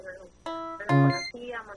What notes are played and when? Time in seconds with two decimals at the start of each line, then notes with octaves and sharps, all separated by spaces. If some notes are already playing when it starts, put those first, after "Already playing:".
0.46 E4
0.89 C#3 F4
1.10 C7